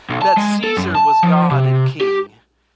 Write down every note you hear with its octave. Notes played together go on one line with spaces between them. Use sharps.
B1
A5
G#3
A4
F#2
A5
F3
C3
G4